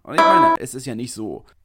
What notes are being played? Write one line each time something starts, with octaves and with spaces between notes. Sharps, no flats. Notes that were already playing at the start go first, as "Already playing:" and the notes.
E4